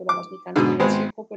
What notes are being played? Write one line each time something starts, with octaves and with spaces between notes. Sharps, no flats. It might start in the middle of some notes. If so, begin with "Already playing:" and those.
D6
G#2 B2 D3
G#1 G#3 B3 C4